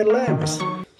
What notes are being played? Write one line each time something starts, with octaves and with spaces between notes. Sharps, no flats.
A#3
D#3
D#3
F#3 C#6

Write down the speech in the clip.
ir lēmis.